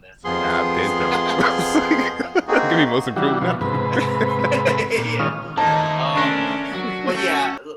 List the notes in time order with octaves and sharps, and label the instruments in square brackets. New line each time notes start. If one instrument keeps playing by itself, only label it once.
[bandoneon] F2 F3 B3 G#4 C6
A#3 C4 D#4 F#4 G#4
[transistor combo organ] E3 G3 D4 F#4
B2 F3
G#2 C3 B4
A#2
D#3 G#3 C#4 F4 D#6 F6
[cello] D#3 D#4 [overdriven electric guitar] A3 C5 [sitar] A#3 [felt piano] A5
[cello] C#4 [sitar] D4 A#4
[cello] F#3 [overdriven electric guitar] F#4
[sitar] A3 [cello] C#4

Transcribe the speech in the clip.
Then it's like nah, I've been dope. it's like, give me most improved nothing. yeah. Yeah, Um, but yeah,